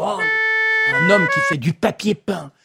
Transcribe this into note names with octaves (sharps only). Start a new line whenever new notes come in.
A4
B4
C#5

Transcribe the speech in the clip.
Oh, c'est un homme qui fait du papier peint.